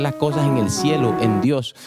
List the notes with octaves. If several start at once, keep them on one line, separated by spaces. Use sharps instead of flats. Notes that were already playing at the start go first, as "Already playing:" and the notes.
Already playing: D#4
C#4 E4
G#3
G#3
F#3 F#4
E3
D#3
E3
F#3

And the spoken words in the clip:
las cosas en el cielo, en Dios,